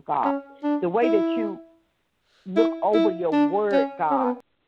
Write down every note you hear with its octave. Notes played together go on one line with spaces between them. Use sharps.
C#4
D4
E4
E4
E4
D4
C#4
C#4
C4
B3